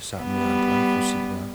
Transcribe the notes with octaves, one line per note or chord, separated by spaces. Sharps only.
G3 B3